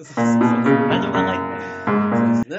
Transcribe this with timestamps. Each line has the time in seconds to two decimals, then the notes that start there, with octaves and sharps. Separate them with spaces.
0.17 A#2
0.41 B2
0.66 C#3
0.90 F#2
1.14 F#2
1.87 G#2
2.12 A#2